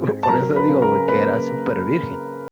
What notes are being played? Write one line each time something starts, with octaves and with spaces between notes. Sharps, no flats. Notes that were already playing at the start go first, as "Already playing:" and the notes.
Already playing: G#2 G#3 C4
A5
F#3 A#4 A#5
B4 B5
C#3
A#4 A#5
A#3 B4 B5